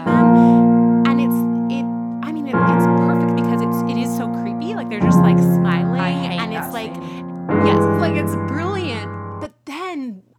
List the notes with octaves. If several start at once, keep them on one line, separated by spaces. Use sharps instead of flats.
A#2 F3 A#3
A#2 F3 A#3 C#4
F2 C#3 F3
G2 E3 G#3